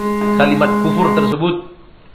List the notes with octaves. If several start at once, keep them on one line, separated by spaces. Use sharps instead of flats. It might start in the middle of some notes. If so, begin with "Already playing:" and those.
Already playing: G#3
G#3
G#3
G#3